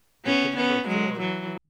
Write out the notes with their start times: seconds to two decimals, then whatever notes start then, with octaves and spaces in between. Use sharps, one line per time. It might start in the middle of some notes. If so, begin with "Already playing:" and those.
0.25 B3 C#4
0.57 B3 C#4
0.88 F#3 G#3
1.20 E3 F#3